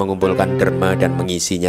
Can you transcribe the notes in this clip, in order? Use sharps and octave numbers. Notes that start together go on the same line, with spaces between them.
C3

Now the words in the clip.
mengumpulkan derma dan mengisinya